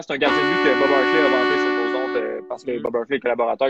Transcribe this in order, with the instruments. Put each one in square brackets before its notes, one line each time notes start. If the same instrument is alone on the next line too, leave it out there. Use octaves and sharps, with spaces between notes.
[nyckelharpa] D4 F#4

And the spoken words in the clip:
c'est un gardien de but que Bob Hartley a vanté sur nos ondes euh, parce que mm. Bob Hartley est collaborateur.